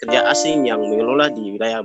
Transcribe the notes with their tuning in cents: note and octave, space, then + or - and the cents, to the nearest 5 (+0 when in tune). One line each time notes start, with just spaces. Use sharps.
D4 +20 F4 +10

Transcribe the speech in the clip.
kerja asing yang mengelola di wilayah